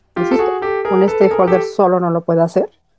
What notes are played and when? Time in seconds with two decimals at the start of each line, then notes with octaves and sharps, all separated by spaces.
0.16 F4 G4
0.31 A4
0.39 F#4 G#4
0.62 G4 A4
0.85 G#4 A#4
1.08 A4 B4
1.21 A4
1.31 G#4 A#4
1.47 G4 A4